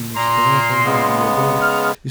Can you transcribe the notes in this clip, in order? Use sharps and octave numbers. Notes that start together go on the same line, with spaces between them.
A#2 A#3 A#5 C6
C#3 G#3 B3
F6